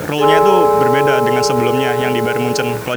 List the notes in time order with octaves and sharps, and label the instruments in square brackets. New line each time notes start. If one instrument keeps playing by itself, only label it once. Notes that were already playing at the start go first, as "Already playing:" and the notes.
[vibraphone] G#4 A4 D5 G#5 C6 E6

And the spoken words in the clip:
role-nya itu berbeda dengan sebelumnya yang di Bayern Munchen. Kalau